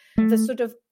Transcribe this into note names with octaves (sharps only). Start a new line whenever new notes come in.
A3